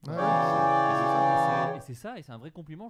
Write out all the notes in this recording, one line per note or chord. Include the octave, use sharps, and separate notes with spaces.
C#3 E3 C#5 D5 G5